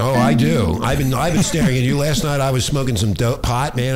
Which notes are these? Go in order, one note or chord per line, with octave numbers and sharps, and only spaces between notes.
D3 G#3 A#3 E4 F5 A6